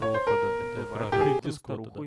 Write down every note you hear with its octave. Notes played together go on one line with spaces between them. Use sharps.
C#5
C5
A#4
G4
G#4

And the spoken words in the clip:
проруха, да. Это Бывает про проруха Ридли Скотта, старуху да.